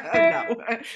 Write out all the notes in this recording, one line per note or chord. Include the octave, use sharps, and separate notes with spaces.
E4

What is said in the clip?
nou,